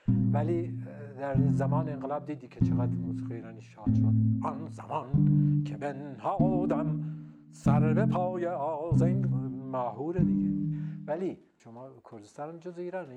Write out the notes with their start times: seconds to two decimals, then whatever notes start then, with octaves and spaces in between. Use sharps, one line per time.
0.08 A#2 G3 C4
1.34 C3 F3 C4
2.61 A#2 F3 C4
3.86 A2 A3 C4
5.14 D3 G3 D4
6.39 D#3 A#3 D4
7.66 C3 F3 A3 D4
8.91 C3 G3 C4
10.18 D#3 G3 D4